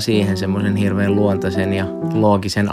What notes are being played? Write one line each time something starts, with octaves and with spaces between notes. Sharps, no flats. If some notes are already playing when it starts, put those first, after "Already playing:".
F#3
B3
G4
E4
E3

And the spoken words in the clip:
siihen semmoisen hirveän luontaisen ja loogisen